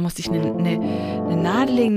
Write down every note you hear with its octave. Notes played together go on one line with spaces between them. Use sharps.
A2 A3
A3
A2 F3
A3
G2 B2
A3
A3
D4
G4
C4
G4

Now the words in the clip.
musste ich eine, eine, eine Nadel legen?